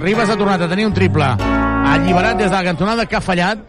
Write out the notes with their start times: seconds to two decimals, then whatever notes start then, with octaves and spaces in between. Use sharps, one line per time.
0.13 F#3 G#4 D5
0.92 G2
1.39 A1 A2 A3 C#4 F#4 A#4
2.08 F#3 F5